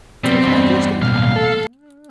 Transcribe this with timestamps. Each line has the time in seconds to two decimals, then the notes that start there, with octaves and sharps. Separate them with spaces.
0.24 C3 F#3 G3 B3 C4
0.44 E2 G2 B2 G3
1.02 B1 A2 F5
1.36 A4